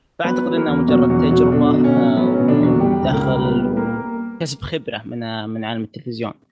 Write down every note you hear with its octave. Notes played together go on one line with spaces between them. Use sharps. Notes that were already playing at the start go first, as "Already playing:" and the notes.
F#3 B3 B4
F#3
A#3 A#4
E2
B2 F#3 F#4
E2 F#3 F#4
B2 F#3 F#4
B2 D3 D4
B2
C#4
F#3
F#3 B3
B2 C#4
D3 D4
E2
F#3 F#4
G3 G4
C#2
A#3 A#4
G3
G3 B3 B4
G3
A#3 A#4